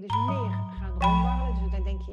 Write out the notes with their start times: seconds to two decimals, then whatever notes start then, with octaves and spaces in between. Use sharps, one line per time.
0.10 G#2 A#5 B5
0.28 F#3
0.77 B1
1.01 F3 G5 B5